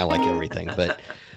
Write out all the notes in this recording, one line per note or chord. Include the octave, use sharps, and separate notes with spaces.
C4 D#4 G#4 A#4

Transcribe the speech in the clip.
I like everything, but